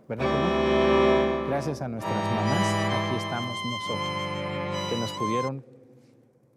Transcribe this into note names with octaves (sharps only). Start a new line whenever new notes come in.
D2 C3 E3 G3
G#2 E3 G3 A#5
B5
C6
G2 D3 F3
B5
C6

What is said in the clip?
¿Verdad que no? Gracias a nuestras mamás, aquí estamos nosotros, que nos pudieron